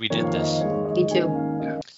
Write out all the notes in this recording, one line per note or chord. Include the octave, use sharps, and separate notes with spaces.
F2 D#3 A#3 C#5
F5
D#5
G#2 D#3 G#3 C#5
D#5
G#2 D#3 A#3 C#4 G#5
F5
F5
D#3 A#3 C#4 D#5